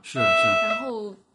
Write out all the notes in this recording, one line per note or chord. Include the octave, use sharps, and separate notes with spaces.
E5